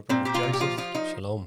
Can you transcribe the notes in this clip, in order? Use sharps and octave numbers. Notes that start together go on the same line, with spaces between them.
A#2 C4
A#2 G4
F4
A#2
G4
F3 F4
F3 F4
F3 D#4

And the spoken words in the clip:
brother Joseph. Shalom,